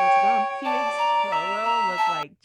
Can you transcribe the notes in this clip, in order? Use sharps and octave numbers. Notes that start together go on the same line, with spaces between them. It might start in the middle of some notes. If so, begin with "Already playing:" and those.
Already playing: C#5 G5
D5 A5
A#5
E5 A#5
A#5
A5